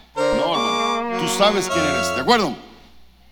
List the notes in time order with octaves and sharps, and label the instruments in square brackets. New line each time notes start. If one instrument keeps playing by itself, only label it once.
[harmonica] D3 A#4 A#5 [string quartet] C5 D5
[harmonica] G#3 C#6 D6 [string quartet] A#3
[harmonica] F#3
[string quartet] F2 F6 [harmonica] C#5 E5 F5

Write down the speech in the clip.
no, hermano, tú sabes quién eres. ¿De acuerdo?